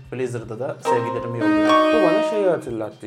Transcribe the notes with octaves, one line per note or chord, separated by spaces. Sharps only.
C4 A#4 C5
D#4
F#4 D5 C#6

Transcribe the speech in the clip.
Blizzard'a da sevgilerimi yolluyorum. Bu bana şeyi hatırlattı